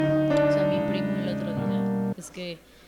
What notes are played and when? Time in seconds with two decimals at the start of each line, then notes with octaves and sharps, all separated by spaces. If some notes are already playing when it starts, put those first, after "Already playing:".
Already playing: D2 D3 F#3 D#4
0.30 D4
0.74 E2 C#3 E3 G#3
1.57 B2 G3 A#3